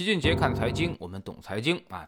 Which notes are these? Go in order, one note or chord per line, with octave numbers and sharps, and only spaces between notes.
D1 G1 C3